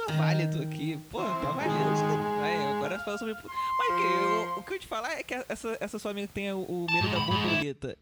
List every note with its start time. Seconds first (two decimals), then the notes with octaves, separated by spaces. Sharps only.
0.08 D#3
1.18 E3 C4
1.61 G#2 D#3 G#3
2.20 G#2 G#3
2.85 F5
3.49 C6
3.89 F3
6.88 A5
7.01 G#2
7.16 B5
7.31 G#2
7.48 E4